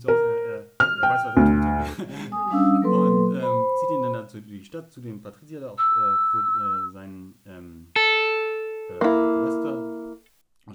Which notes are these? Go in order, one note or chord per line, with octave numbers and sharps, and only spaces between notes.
A#4
F6
G5
D2
G#5 D#6
G3 C#4 D4 F5 D#6 E6
F#3 A#3 A4 B4 C6
C5 B5
E6
A4
A#3 E4